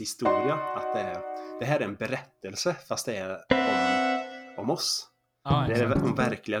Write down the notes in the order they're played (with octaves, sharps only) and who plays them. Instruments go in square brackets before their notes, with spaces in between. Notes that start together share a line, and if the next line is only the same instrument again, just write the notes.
[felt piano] D#4 F#4 D5 F#5 C6
[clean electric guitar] C4 B4 [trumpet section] D4 E5 F#5
[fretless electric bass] C3 D#3
A2
D3 F3 G3 C#4
A3